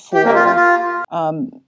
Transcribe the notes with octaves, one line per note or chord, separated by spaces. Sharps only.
G4
A#3
F4
F4
F4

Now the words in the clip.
for um,